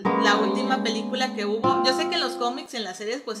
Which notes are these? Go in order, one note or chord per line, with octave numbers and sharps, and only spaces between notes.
G#3 A#3 B3 C#4
C4 F4